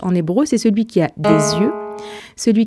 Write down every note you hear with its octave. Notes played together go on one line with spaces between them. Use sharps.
G#3 A3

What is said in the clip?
en hébreu, c'est celui qui a des yeux, celui